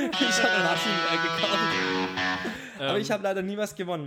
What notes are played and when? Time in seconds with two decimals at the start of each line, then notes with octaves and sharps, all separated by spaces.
0.14 F#3
0.75 E3
1.38 E3
1.70 F#2
2.17 F#2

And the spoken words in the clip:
Ich habe Martin leer gekauft. Aber ich habe leider nie was gewonnen.